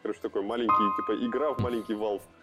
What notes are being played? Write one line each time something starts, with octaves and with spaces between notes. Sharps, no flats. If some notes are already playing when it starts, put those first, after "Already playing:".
C6 D#6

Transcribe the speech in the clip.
Короче, такой маленький, типа, игра в маленький Valve.